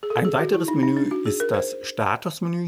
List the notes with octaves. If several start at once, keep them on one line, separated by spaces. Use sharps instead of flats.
G#4
A4
G#4
F#4
E4
D#4
D#4
D4
F#4
G#4
A#4
C5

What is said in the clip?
Ein weiteres Menü ist das Statusmenü.